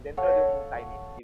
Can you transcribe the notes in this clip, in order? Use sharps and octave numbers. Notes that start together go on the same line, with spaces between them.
A4 C#5 F5 F#5